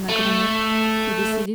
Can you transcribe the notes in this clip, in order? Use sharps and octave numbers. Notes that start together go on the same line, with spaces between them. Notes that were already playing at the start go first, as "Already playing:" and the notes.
A3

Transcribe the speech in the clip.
ma grand-mère, qui est décédée